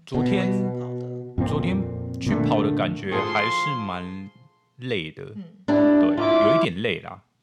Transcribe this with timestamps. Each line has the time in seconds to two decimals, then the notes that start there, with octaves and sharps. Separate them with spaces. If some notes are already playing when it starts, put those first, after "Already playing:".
0.14 B2
1.38 F2 A#2 C4
2.26 A#2 D3 A3
3.12 F3 F4 G#4 A4 C6
5.68 D4 E4 G4
6.17 E4 F4 D6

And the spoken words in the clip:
昨天跑的，昨天去跑的感觉还是蛮。累的，嗯、对，有一点累啦，